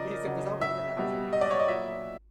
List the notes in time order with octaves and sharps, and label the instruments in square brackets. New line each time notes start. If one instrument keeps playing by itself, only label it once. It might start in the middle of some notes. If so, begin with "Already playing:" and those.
Already playing: [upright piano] C#3 F3 A#4 D5 D#5
C#3 F#3
E5
B2 G3
D#5
D5
C#5
D#5
A#2 F#3 E5